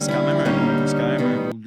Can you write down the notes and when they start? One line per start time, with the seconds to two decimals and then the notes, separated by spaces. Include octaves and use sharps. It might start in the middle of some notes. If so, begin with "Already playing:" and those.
Already playing: D3 G3 A#3 C#4
0.08 E4
0.45 D3 G3 A#3 C#4 D#4
1.18 D#3 G3 B3